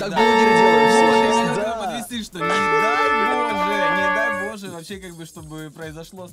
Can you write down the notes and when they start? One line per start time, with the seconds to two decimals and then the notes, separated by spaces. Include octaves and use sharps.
0.16 F#2 A#3 A4 A#5
2.41 D4 A4
3.70 C#5